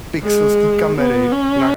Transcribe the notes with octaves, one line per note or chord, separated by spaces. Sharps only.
G#3
B3
C#4